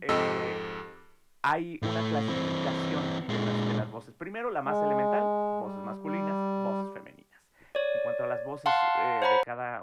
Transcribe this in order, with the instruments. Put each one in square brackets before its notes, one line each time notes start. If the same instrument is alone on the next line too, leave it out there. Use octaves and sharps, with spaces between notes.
[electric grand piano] F2 G#2 G4 A4 D#5 E6
[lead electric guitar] A2 A3
E3 C4
A#2 G#3
[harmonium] G#3
G3
G3
[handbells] C#5 D5
F5 F#5 A5 C6 F#6
C5 C#5 F#5 A#5 B5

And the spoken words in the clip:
eh, hay una clasificación de las, de las voces. Primero, la más elemental, voces masculinas, voces femeninas. En cuanto a las voces eh, de cada